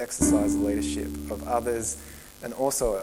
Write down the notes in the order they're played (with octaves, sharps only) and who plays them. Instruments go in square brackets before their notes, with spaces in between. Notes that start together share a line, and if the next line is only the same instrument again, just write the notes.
[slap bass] D2 D4